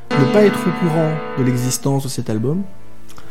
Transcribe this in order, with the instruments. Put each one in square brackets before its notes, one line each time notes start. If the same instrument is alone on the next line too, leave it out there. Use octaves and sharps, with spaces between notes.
[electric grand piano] D3 A3 B3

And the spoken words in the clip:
ne pas être au courant de l'existence de cet album.